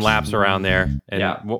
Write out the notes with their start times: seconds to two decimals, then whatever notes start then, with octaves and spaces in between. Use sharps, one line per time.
0.07 D2
0.27 G#2
0.38 G#2
0.69 C2
0.86 C#2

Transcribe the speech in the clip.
laps around there and Yeah.